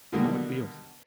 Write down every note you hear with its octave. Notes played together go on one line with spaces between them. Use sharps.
B2 D3 D#3 F#3 G3 A#3